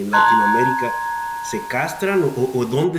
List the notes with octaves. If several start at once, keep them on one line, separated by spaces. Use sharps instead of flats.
A5 A#5 C6 F#6 G#6